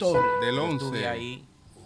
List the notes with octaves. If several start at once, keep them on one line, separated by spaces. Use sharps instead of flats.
B4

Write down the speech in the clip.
torres. Del Yo 11. Estuve ahí.